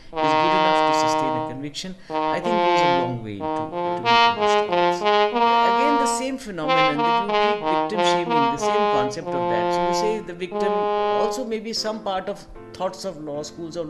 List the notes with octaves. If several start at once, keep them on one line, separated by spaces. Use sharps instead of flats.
D#3
D#3
F3
D#3
F3
A#3
G#3
F3
G#3
A#3
C4
A#3
G#3
D#3
F3
A#3
G#3
F3
G#3